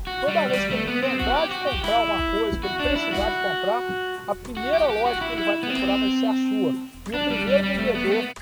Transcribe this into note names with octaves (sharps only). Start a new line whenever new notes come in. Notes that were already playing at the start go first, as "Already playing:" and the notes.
F#4
G3
G3
A3
B3
C4
F#4
G4
F#4
G4
E4
F#4
D4
E4
F#4
F#4
G4
G4
F#4
E4
E4
B3
C4
D4
G3
G3
G3
A3
B3
A3
B3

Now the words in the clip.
toda vez que ele lembrar de comprar alguma coisa, que ele precisar de comprar, a primeira loja que ele vai procurar vai ser a sua. E o primeiro vendedor